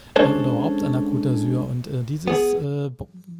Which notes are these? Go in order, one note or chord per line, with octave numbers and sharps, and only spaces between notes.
G#3 C#4 D4 A4 C5 C#5
B3 G#4